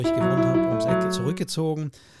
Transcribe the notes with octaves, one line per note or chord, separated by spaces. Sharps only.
E4
F#3
E4
E4
A3
F#3